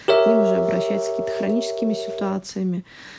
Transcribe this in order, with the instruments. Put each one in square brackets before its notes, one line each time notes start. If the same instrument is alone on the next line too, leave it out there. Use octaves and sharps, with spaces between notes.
[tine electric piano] G4 A#4 C#5 E5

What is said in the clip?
к ним уже обращаются с какими-то хроническими ситуациями.